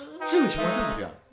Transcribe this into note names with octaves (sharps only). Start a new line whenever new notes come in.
D#4 B4 G5
C#3 E3 G#3 A3 E5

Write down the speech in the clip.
这个情况就是这样。